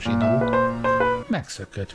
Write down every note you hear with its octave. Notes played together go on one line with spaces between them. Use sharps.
A#2
E5
B4
C5
C5
B4